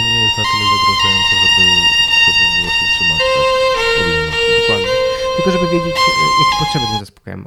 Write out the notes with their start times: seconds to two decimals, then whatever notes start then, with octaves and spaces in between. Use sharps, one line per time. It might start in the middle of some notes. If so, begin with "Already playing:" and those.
Already playing: A#5
0.44 C6
0.99 A#5
2.10 A#5
2.65 A#5
3.20 C5
3.76 A#4
4.30 A#4
4.86 C5
5.96 C6
6.52 G#5